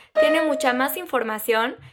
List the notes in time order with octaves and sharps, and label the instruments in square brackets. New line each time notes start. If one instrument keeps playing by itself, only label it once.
[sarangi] D#5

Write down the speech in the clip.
tiene mucha más información,